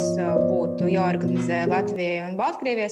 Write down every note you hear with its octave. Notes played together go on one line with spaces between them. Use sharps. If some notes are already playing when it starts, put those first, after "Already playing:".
Already playing: F3 B3 C#5 D#5
D#5
B3 C5 D5
F3
B2
G#3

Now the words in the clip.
uh, būtu jāorganizē Latvijai un Baltkrievijai?